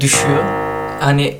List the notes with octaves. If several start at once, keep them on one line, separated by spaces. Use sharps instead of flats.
G#1 A#4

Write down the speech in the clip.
düşüyor. Hani